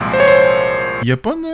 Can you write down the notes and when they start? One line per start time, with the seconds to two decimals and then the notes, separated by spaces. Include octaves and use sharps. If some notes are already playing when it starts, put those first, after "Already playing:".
Already playing: C2 A#2 F3 G#3
0.13 C5
0.20 C#5
0.28 C5